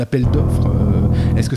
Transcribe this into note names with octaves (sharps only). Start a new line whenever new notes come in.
E1 A1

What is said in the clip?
appel d'offres. est-ce que